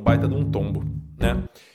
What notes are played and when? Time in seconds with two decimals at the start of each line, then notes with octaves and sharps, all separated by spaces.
0.07 D2 G#2 D#3 C#4
1.21 F#1 C2 C3 F#3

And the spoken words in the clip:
baita de um tombo. Né?